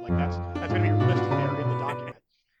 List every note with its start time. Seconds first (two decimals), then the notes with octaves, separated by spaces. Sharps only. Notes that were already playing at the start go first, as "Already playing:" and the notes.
Already playing: F4
0.09 F2
0.55 D4
0.69 G#2 F4
0.86 F4
1.00 B2 D4 F#4
1.10 F4
1.16 D4 F#4
1.30 C#3 B4 D5
1.61 B2